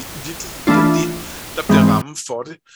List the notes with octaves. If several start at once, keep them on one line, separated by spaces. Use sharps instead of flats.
E3 A3 D4 F4
G#2 E3 G#3 C4